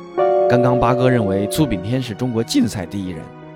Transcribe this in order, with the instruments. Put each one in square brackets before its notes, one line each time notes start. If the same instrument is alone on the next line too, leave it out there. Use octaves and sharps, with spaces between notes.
[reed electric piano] F#4 D5 F5